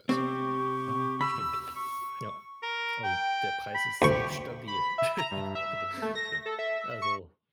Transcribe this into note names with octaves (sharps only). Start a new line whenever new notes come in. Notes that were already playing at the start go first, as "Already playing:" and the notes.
C3 C4 G4 C#6
B5 E6
C#6
A#4
G5
B5
D2 G4 C#6
B5
E5
A#5
G2
E5
A3
A#6
A4
E5
C#6